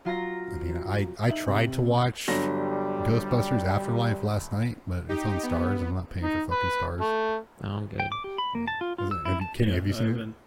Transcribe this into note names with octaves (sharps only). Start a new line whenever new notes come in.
F#3 F4 A#5 A#6
D#4 E5 F#7
C3
G1 F#3 G3 A#6
D#4 G4
B3
D#4
B4
A3
G5
D6
G4
B5
A#3
A5
F4
F4
E6
E4
A5